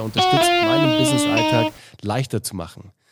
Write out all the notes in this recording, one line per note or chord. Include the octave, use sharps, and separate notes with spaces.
F#4
E4
F4
E4
D#4
D4
D#4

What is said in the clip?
unterstützt, meinen Business-Alltag leichter zu machen.